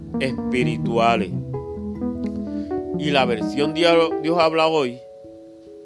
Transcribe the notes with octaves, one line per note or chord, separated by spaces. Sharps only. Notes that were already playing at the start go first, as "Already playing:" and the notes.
A#3
A#3
D#3
G3
F#3
C3
G#4
G#3
B3
G#3
D4
F#4
F3
G#3
D#4
D#4
E4
G4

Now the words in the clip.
espirituales. Y la versión Dios, habla hoy